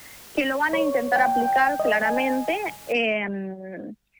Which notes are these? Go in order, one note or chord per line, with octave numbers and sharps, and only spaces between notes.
C#5
G5
G5
D#5
G#5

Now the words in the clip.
que lo van a intentar aplicar claramente, em,